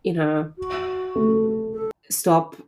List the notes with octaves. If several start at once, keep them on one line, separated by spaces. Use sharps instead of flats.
F#4
A3
A4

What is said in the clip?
you know, stop